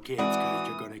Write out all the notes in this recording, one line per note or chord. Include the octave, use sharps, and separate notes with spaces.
E3 G#3 C4 F#4 D5 B5 D#6